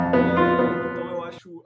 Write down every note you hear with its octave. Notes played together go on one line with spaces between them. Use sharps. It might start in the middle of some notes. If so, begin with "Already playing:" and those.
Already playing: F2
B3
F4
B3